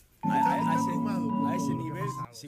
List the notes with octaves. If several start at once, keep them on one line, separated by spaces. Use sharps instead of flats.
A2 E3 G3 A#3 C#4 A5
A#5
A2 E3 G3 A#3 C#4 B5
A2 E3 G3 A#3 C#4
A2 E3 G3 A#3 C#4 B5
D2 C3 D#3
C3 D#3 C6